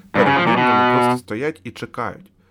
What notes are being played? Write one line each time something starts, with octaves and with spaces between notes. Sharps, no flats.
G2
C#3
F3
A#2
B2